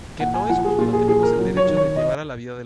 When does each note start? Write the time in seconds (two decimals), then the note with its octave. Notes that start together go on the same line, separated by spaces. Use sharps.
0.20 A#2 F#5
0.34 G#5
0.49 F3 F#5
0.64 G#4
0.79 A#2 F4
0.93 G#4
1.08 F3 G#4
1.23 A#4
1.38 F#3
1.57 C#5
1.66 D#3
1.77 C#5
1.96 D#5